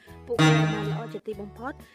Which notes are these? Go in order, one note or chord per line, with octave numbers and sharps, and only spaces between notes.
D#3